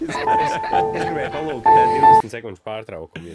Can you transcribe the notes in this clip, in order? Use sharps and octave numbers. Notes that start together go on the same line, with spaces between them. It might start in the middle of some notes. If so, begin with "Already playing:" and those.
B5
A5
G5
A5
A5